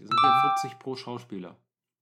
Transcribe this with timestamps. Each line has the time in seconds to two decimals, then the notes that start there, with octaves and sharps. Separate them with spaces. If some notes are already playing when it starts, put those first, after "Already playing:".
0.11 E6
0.18 D6
0.24 G5